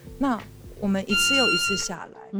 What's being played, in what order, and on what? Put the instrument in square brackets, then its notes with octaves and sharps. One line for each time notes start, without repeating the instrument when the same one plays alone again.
[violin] F6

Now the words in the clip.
那我们一次又一次下来，